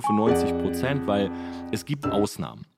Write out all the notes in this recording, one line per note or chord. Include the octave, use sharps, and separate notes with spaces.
G#5 C#6
F2 G#4 D5 F#5
C#2 G2 E6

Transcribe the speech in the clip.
für 90 Prozent, weil es gibt Ausnahmen.